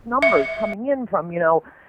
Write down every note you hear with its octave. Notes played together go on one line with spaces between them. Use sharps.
E5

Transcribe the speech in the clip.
numbers coming in from you know